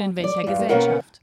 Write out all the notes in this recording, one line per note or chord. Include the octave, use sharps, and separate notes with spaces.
D5
E2 G2
B2 A#3 B3 C#4 A#4 F#5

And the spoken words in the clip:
in welcher Gesellschaft?